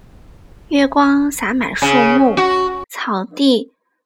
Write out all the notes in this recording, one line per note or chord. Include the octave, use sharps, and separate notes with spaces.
C#3
F#4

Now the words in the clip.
月光洒满树木、草地